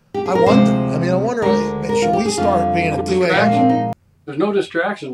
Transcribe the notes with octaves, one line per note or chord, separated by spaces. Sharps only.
G4
G#4
A#4
D2 C3 F3 G#3 C5
D2 D3 G#3 A#4
A#4
F4
G4
G#4
F2 D3 G3 F4
A#2 F3 G#3 F4
A#3
D4
C4
D#4